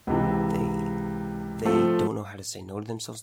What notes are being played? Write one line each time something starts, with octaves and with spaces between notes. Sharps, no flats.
C#2 C3 E3
F3 A3 C4 F4 A4